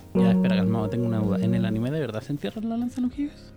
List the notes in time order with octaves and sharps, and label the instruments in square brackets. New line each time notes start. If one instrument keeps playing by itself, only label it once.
[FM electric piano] F#3 A#4 C#5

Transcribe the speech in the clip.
Ya, espera, calmado, tengo una duda. ¿En el anime de verdad se entierra la lanza de Longibio?